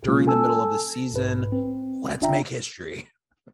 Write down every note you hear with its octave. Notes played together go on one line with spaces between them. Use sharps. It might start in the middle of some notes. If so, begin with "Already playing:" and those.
B2 F#3 G#3 A#3 C#4 F4
A4 G#5 A5 E6
B1 G#2 B4
C4
G1 D4 F4 E5 G5 A#5